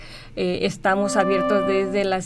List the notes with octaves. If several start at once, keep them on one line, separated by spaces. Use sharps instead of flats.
C4 D5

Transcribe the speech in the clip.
eh, estamos abiertos desde las